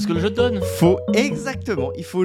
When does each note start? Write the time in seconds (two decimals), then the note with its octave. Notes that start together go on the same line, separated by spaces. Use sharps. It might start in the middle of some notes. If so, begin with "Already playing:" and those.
Already playing: G#3
0.15 F#2 A#4
0.38 F#2 G#4 B4
0.62 F#2 A#4 C#5
0.85 F#2 B4 D#5
1.08 G#3 A#4 C#5
1.31 D#3 A#4
1.54 F#2
1.77 F#2 G#4 B4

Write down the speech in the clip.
ce que le jeu te donne. Faut exactement, il faut